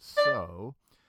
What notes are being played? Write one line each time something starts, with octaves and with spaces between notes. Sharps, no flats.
D5